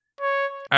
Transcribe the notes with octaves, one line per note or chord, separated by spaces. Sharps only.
C#5